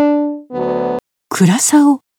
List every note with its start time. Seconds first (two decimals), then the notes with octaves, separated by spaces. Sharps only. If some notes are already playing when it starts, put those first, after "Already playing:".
Already playing: D4
0.52 D2 D3 F#3 B3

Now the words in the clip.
暗さを